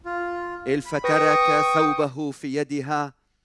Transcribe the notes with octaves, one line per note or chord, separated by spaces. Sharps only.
F4
B5
B4 G5 C#6 D#6 A#6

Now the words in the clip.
فترك ثوبه في يدها